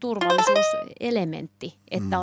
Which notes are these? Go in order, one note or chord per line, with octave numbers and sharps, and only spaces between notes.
F4
C5
A4
C5
D#5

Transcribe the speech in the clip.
turvallisuuselementti, että mm.